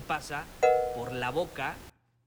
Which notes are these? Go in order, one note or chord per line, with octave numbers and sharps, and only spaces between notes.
A#4 B4 D#5 F#5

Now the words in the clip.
pasa? Por la boca,